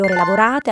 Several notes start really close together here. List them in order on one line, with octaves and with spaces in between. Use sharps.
C7 A6 F#6 A5 C6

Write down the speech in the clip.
ore lavorate.